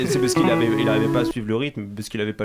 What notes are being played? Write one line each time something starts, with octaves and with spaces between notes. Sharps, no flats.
G#4
F#4
E3 E4
F#3
E3
C#3